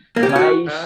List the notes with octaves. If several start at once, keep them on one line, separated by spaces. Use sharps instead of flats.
A#3
G4
C#4
F#4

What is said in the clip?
Mas